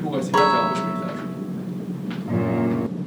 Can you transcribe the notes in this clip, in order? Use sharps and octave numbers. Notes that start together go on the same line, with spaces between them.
G#4 C#5 E5 A#5 B5
F#2 A#2